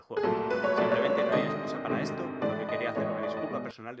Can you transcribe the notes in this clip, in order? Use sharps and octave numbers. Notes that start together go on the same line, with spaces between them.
G#4
C2 A#2 F#3 A3 A4
A4
B4
C#5
C2 A#2 F#3 A3 D5
C#5
C#5
D5
D2 C3 D#3 G#3 D#5
D2 C3 D#3 G#3
A2 E3 G#3 D5
D#5
A2 E3 G#3 C#5
C#5
D5
D#5
B2 G#3 B3